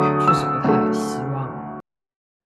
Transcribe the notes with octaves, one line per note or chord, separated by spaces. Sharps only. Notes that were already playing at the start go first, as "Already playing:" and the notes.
Already playing: D2 D3 F#3 A3 D#6
E6
D2 D3 F#3 A3